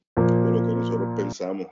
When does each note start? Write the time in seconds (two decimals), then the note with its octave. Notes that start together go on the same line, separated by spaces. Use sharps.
0.17 A#2 F3 A#3